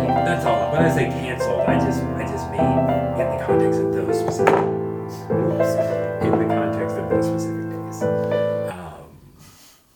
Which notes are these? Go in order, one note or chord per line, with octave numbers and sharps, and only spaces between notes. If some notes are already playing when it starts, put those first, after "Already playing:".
Already playing: E2 C3 E3 C5 E5
G5
D5 F5
D5 F5
E2 C3 E3 E5 G5
C5
D5
E5
E2 C3 E3 D5 F5
E2 C3 E3 E5 G5
E5
D5 F5
C5 E5
A2 E3 G4 B4
G4
F4 A4
A2 E3 G4 B4
A2 E3 A4 C5
C5
D5
C5 E5
E5
B4 D5
A2 E3
D5 F5
B4 D5
A2 E3 A4 C5
A2 E3 B4 D5
B4 D5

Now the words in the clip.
Yeah. That's all. I, when I say canceled, I just I just mean in the context of those specific. Whoops. In the context of those specific days. Um,